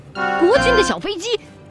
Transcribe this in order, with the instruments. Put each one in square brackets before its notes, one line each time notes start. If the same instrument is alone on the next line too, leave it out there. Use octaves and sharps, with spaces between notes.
[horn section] G3 C4 F#4 [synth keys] F6
[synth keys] A#1 C4 D7 [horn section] F4 [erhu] G6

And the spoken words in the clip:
国军的小飞机